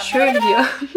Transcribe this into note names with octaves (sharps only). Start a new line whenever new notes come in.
G#5
F#5
G5
D5
A#5